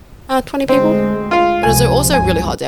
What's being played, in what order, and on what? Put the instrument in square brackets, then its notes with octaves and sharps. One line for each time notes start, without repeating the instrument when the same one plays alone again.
[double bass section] D2 G#3 [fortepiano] C4
[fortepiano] F4 F5
[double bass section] C#2 C3 F3 [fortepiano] G#5
[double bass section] G1 C#2 [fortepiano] G#5